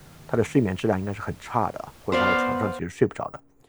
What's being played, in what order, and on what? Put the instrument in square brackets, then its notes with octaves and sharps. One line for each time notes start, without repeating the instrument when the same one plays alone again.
[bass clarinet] B3 [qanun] C5 D5 F5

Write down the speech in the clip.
他的睡眠质量应该是很差的，或者他在床上其实睡不着的。